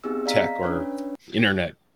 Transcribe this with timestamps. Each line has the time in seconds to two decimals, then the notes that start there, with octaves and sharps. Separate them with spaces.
0.04 B3 C4 D#4 G4 G#4 E6
0.26 D5 D#5 F5 A#5 B6
0.63 C#4 D4 B4 C#5